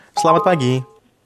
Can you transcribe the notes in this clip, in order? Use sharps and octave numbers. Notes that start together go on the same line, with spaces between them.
G#5
C6
A4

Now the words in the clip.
selamat pagi.